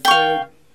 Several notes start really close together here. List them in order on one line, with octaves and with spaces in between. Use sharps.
G5 C#6 F5